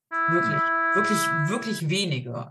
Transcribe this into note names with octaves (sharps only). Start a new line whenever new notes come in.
E4
E4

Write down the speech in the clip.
Wirklich wirklich, wirklich wenige.